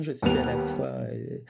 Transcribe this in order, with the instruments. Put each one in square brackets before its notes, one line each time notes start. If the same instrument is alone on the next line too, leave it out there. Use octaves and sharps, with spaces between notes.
[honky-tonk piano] D#2 G3 B3 F7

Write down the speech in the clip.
Je suis à la fois...